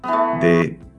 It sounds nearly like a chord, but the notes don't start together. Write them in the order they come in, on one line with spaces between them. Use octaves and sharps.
B3 E3 A3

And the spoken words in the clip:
de